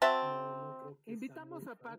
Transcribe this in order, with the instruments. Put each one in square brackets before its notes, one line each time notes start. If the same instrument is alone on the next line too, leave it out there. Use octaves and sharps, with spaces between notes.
[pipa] C4 F#4 E5 A5